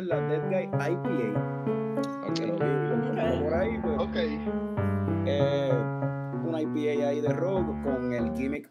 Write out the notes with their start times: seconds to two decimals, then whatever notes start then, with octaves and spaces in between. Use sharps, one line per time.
0.11 D3
0.42 G3
0.73 C#3
1.04 B3
1.35 C#3
1.66 A3
1.97 C#4
2.28 E3
2.60 D3
2.90 A#3
3.22 F2
3.53 D2
3.84 D2
4.15 A3
4.46 G#3
4.77 G2
5.08 E3
5.40 C#3
5.70 C#3
6.02 C#3
6.33 B2
6.64 B2
6.95 B2
7.26 C#3
7.56 D2
7.87 B3
8.18 D#2